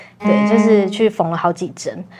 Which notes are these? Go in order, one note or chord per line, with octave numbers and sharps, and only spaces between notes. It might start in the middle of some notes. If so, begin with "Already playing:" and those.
G#3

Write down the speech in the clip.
对，就是去缝了好几针。